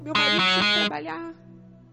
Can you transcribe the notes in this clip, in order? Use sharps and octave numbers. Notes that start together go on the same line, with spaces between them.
G#3
F#3
G#3